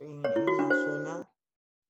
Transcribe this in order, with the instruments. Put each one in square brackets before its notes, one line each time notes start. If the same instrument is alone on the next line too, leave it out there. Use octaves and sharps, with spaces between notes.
[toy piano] C#5
E4
F#4
D4
C5